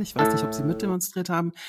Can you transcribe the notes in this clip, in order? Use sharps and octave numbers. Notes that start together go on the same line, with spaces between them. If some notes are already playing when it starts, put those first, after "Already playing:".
A2 A3 A4